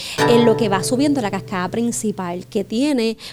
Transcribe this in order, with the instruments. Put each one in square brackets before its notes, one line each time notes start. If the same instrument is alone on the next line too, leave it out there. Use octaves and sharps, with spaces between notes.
[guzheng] B2 D3 G3 E4 A5 A#5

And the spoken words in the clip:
en lo que va subiendo la cascada principal, que tiene